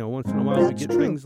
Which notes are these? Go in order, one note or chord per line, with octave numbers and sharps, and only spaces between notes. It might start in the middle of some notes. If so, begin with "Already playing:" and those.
G#2 G#3 C4
C5
F4 A#4
F4 A#4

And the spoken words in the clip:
know once in a while we Mm. That's get true. things